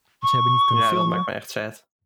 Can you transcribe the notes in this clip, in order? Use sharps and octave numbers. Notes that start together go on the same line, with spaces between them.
C#6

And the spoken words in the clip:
Want ze hebben niet kunnen Ja, dat filmen. maakt me echt sad.